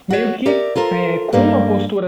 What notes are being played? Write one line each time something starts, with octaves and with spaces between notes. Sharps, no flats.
F#4 C#5
G4 A#4 D5 E5
F4 A4 A#4 C5
G2 G3 A#3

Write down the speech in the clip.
meio que é, com uma postura